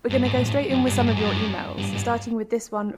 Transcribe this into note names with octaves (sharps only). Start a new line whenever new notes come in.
G2
G#2
A2
G#2
F#2
G2
G2
G#2
F#2
G2
F#2
G2
G2